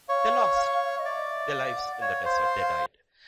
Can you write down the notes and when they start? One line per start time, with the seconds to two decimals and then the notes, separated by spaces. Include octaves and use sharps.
0.09 C#5 F5
0.99 D#5
1.05 D5 E5
1.19 D#5
1.29 E5
1.53 F5
1.77 F#5
2.01 C#5 F5
2.25 C5